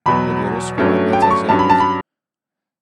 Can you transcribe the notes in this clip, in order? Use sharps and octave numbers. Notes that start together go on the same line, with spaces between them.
E2 B2 F#3 B5
G2 F#3 A3 C#4
G5
A5
C#6
G2 F#3 C#4 A5
B5
A5
B5